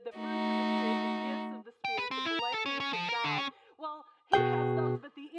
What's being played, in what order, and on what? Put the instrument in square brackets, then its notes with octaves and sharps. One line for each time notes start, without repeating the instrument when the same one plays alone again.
[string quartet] A3 D#4 F#4
[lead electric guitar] G5
B4
C4
E4
A#5
A4
C#4
C#4
F3
A#4
D3
C#4
[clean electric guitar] B2 F#4 G#4 G5